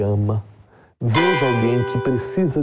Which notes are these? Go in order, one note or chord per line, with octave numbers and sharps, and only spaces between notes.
G4 B4 C6